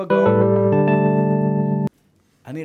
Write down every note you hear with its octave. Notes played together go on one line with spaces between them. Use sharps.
G3 B4
A2 A4
G3
G3
D3 A5
A3 A5